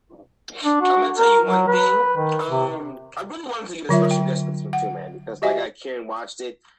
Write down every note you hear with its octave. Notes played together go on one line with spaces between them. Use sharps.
D4
F#4
A#4
F#3
B4
D#3
C3
D3 F#3 F4 E5
G5
F#5
F#4 G4 D#5 E5 G#5